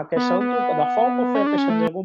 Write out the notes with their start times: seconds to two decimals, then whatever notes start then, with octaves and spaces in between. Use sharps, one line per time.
0.16 B3
0.41 B3
1.35 C#4
1.46 D4
1.58 C#4
1.70 A3